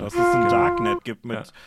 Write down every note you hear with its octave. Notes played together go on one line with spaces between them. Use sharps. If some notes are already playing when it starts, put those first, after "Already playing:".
F4